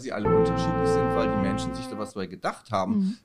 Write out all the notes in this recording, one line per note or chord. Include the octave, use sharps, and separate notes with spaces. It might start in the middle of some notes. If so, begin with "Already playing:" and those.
A#1 E3 C4 A4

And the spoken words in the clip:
sie alle unterschiedlich sind, weil die Menschen sich da was bei gedacht haben, Mhm.